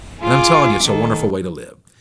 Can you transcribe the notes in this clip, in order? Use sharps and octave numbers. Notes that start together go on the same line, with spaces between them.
F4 G#4 D6
D#3 A4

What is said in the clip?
And I'm telling you, it's a wonderful way to live.